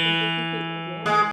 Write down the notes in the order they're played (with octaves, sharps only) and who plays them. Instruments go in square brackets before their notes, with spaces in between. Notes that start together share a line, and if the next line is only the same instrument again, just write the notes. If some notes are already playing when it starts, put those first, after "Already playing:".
Already playing: [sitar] E3
G#3